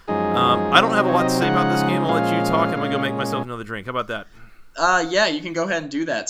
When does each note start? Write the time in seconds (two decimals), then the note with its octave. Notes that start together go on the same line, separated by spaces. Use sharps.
0.08 F#2 F3 G#3 D#4 G#4
0.75 C3 F#3 C4 D#4
1.09 C#5
1.20 D#5
1.42 C#3 F3 G#3 D#4 F#5
2.08 A#2 F3 G#3 C#4 F5
2.75 A#2 G#3 C#4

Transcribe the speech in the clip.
Um, I don't have a lot to say about this game. I'll let you talk. I'm gonna go make myself another drink. How about that? Uh, yeah, you can go ahead and do that.